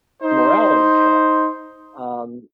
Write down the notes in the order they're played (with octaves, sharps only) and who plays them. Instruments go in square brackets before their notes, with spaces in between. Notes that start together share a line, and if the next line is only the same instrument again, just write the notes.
[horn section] D#4 C5